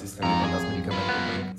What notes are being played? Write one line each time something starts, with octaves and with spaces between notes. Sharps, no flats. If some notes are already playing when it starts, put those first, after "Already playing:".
F2 G#2 A#5
G#4
F4 B4
B3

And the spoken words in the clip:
ja. ist, dann gibt man das Medikament und dann gibt